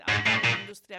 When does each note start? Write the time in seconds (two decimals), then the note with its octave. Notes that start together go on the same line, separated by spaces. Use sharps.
0.09 G#2
0.27 A2
0.45 A#2